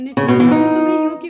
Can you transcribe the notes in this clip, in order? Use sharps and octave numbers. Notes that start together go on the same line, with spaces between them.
C#3
B2
E3
D#4